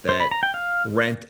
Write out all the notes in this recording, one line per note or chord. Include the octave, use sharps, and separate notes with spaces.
C5
B5
A#5
G5
F5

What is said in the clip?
that rent